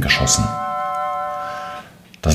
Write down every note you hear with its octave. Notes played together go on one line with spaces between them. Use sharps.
D5 F#5 C6 E6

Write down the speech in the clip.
Geschossen. Das